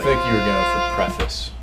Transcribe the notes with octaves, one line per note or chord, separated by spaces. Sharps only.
F4 C5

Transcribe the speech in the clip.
I think you were going for preface.